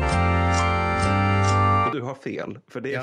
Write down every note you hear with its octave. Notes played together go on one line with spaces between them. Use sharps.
G4 A4 D5 F5 A#5